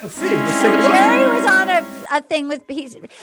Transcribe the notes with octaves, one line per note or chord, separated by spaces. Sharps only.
G3 G#3 C4 C#4 D#4 E4